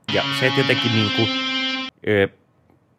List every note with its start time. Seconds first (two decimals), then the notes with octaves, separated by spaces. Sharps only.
0.09 C#3
0.77 C4